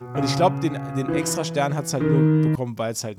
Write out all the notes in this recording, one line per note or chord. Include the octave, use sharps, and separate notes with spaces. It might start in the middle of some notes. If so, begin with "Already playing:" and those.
Already playing: B2
C#3
E3
D#3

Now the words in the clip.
Und ich glaube, den, den extra Stern hat es halt nur bekommen, weil es halt